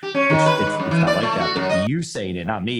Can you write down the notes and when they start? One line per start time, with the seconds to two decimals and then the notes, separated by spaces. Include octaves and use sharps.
0.03 G4
0.14 C#4
0.30 D#3
0.46 B4
0.67 G#2
0.80 F#2
0.91 E3
1.07 D5
1.23 A3
1.40 F#4
1.56 F#2
1.69 D#5